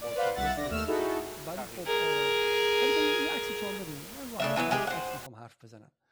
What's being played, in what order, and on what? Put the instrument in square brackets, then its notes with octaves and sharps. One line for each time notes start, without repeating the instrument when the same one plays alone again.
[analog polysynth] D5
B4 C5 D5 F5 F#5
C2 E5 F#5 A6
D3 D5 A#6
D#2 A3 E6 F6 E7
D#4 E4 F#4 G#4 A4
[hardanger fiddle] G#4 A#4
[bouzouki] C#3 D4 E5
D3 E3 F#3 B3
G#3 G4 G#4
C5 F#5